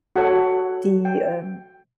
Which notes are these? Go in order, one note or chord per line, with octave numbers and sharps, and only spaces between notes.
F#4 A4 C#5 F#5
G5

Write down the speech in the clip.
die ähm,